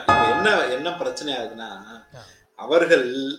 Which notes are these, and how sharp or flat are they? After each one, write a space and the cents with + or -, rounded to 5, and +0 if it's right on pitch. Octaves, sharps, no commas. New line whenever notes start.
F5 +0 G#5 +35 D#6 +0